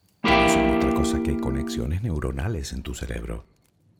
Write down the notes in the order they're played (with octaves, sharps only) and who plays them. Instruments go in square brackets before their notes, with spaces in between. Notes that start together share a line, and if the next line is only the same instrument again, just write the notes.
[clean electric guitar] A#3 E4 G4 A#4 E5 G5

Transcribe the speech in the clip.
que no son otra cosa que conexiones neuronales en tu cerebro.